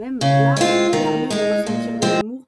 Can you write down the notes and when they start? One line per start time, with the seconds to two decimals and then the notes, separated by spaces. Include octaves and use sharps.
0.21 C#3
0.56 G#3 C4 F4
0.93 D#3
1.30 G#3 D#4
1.66 A#2
2.02 F3 G#3 C4